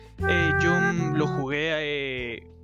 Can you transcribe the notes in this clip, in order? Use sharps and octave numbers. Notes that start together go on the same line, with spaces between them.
F2 G4
C#3
F3
A3
C#3 F#4
F3